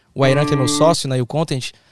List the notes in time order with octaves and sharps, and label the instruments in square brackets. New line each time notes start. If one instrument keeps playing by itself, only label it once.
[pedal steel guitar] D3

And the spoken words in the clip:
O Airan, que é meu sócio na You Content,